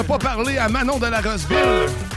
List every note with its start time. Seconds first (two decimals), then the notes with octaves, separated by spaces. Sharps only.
1.51 A2 F#4 A4 D#5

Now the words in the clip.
pas parler à Manon de la Roseville,